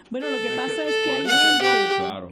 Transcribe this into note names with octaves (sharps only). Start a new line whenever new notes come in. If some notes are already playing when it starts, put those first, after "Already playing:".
A4
A4
F#5
G4